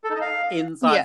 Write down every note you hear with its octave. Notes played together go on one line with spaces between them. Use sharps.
A4
D#4
D#5
F5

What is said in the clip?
inside Yeah.